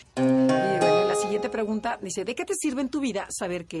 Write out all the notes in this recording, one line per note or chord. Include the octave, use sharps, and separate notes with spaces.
C3
D#3
G#2 G#4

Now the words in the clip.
Y bueno, la siguiente pregunta dice, ¿de qué te sirve en tu vida saber que